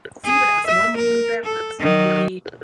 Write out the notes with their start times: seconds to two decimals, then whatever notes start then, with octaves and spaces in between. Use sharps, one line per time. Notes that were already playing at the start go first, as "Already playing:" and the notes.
0.24 G#4
0.67 E5
0.97 A#4
1.45 A4
1.80 D#3 F#3